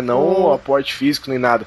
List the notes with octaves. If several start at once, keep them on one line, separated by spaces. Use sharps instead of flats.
G3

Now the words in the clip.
Não o aporte físico nem nada.